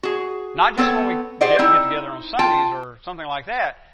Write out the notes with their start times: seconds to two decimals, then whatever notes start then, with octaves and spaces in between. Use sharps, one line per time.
0.03 F#4 G#4
0.77 B3 C4 A4 B4 C#5
1.41 G4 G#4 C5 D5 D#5 F#5
1.59 C4 D#4 E4
2.39 F4 G5 A5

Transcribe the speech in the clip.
Not just when we get, get together on Sundays or something like that,